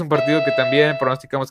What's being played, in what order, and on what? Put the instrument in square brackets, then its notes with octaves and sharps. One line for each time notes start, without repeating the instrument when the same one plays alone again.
[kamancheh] E5